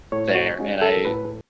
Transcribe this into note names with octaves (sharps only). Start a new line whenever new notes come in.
A2 C#5
F#4
G#3 C#4
A4
A2 B4